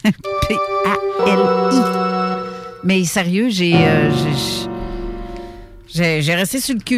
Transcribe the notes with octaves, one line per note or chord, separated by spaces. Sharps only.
G4 D5
F#3 A#4 B4 E6
F#1 C#2 A#2 E3 F#3 F#5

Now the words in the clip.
P-A-L-I. Mais sérieux, j'ai, euh, j'ai, j'ai, resté sur le cul.